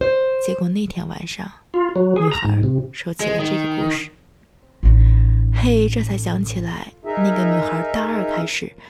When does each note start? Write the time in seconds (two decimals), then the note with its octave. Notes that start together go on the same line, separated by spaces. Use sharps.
0.01 C5
1.74 F4
1.96 F#3
2.16 G#4
2.32 A#5
2.44 G#2
2.63 C3
3.20 G#3
3.39 D#3
4.83 A1 D#4
7.05 D#4 G#4 A#4 E5